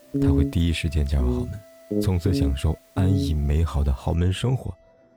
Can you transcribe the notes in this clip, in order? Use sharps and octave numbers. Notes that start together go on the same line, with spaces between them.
C#3
B2
G#2
C#3
C#3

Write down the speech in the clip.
她会第一时间加入豪门，从此享受安逸美好的豪门生活。